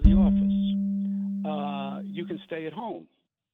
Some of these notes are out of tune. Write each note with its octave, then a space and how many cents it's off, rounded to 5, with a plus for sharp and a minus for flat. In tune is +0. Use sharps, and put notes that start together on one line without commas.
G3 +15